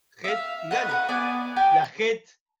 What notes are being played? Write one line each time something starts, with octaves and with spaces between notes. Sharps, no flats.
E5 F5
B4 C#5 D#5 F#5
F#4 A#4 B4
B3 D5 G#5
G4 G5 G#5